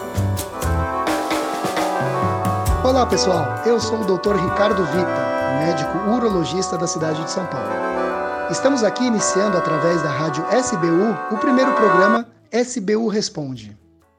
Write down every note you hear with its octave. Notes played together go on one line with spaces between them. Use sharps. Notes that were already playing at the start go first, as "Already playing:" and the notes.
Already playing: F#3 A3 E4 D5 F#5
A3 C4 E4 B4 D5
A4 C5
A4 C5
F#4 A4
G4
F#3 B3 E4
C5
B4
F#4 A4
F#4 A4
G3 B3 D4 F#4 G4
F#4 A4
G4 B4
A4 C5
B4 D5
G3 D4 F#4
D5 F#5
F#5
C5 E5
G3 C4 E4 G5
F#5
E5 G5
F#3 B3 F#4
F#3 C4 E4 F#5 A5
D5 F#5
C5 E5
B4 D5
A4 C5
A4 C5
B4 D5
G3 B3 D4
G3 D4 F#4 C5 E5
B3 D4 F#4 D5
E5
B4 D5
A4 C5
G3 D4 F#4 F#5 A5
F#5 A5
A4 C5
C5 E5
D5 F#5